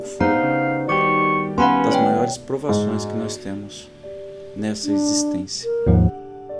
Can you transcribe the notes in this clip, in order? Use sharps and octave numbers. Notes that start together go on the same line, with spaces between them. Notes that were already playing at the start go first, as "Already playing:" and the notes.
B3 D#4 C5 F5 A#5
C#3
D#3 G3 G4 C#6 D6
B3 C#4 B4 F5 F#5 B5 C6
C#5 G5
G#2
D4
A#4
D#2 G#2 F3